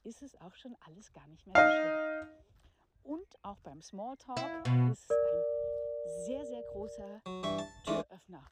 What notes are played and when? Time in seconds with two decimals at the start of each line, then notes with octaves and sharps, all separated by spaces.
1.55 D#4 F5
4.37 E4
4.65 B2
5.10 A#4 D5
7.26 F#3
7.43 G2 E3 E5 C#6
7.59 A5
7.87 E3 G#3 A3 D4 F4